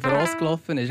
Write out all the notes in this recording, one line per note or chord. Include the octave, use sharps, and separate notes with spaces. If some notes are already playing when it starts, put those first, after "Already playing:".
C4
D4
A3
F4
E4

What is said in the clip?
France gelaufen ist.